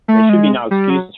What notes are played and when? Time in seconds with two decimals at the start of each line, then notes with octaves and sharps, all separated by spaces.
0.08 A3
0.29 G#3
0.71 G3
0.90 F#3